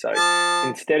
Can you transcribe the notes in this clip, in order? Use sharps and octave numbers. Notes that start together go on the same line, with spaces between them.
F3 A5